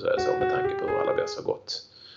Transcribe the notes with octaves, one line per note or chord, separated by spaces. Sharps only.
F#4
F#4
G4
G#4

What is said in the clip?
säger så med tanke på hur alla bäst har gått.